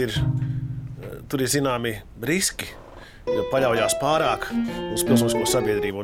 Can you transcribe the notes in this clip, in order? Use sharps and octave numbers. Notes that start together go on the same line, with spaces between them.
A#1 C3 D#3
B4
F#2
E5
D#5
G4
A#3
F3
A#2
A4
F#4
G#4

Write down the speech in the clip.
ir, uh, tur ir zināmi riski, jo paļaujas pārāk uz pilsonisko sabiedrību